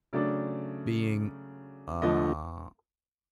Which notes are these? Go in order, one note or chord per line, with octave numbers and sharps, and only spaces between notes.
C#3 F#3 A3 D4 D5
D3 F3 A3 D#5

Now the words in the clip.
being, uh,